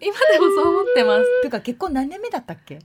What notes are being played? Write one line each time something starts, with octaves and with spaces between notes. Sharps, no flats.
D#5
G4
B4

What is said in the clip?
今でもそう思ってます。というか結婚何年目だったっけ？